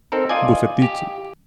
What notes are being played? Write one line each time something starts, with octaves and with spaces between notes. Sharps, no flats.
C4 D#4 A4 A#4
F4 D5 D#5 G#5
G4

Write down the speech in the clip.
Bucetich